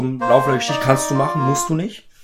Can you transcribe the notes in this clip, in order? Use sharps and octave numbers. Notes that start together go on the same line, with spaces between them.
A#3 C5
A#3
D#4 D5
D#4
F4
A#3